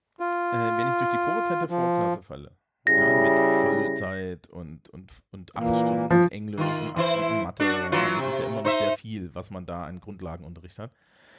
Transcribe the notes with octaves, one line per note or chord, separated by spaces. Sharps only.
F4
F3
C#3 G3 E4 A#6
A#2 E3 A#3
F3
D#3 F4
E3 E4 C5
D4 F#4
E3 F#3 F4
C3
D#4 C5 E5